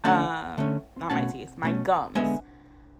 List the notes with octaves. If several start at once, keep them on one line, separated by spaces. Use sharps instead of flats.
D3 A3 C#4 F#5 A5
D3 A3 C#4
B2 A3 C#4 F#5 A5
B2 A3 C#4
D3 G#3 B3 E5 G#5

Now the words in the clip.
um, not my teeth, my gums,